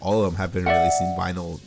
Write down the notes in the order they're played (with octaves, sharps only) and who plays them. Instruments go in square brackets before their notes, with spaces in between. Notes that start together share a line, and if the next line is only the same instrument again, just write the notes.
[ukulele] D5 E5 F#5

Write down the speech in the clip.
all of them have been releasing vinyl